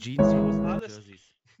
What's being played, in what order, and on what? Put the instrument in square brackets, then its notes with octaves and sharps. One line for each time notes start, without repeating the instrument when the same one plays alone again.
[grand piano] G#1 G#2 E3 G#3 C#5